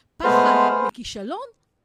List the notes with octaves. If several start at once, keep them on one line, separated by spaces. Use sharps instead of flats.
G#3 A3 B3 B4 C5 F6